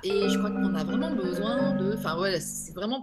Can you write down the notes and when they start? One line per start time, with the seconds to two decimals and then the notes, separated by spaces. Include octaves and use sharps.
0.10 A4
0.22 G3 C4 A#4
0.56 G3 C4
0.89 G3 C4 B4
1.01 C5
1.12 C5
1.23 F3 G#3 C#4 B4
1.35 C5
1.47 C#5
1.57 D3 G3 B3 D5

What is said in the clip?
Et je crois qu'on a vraiment besoin de. Enfin ouais, c'est vraiment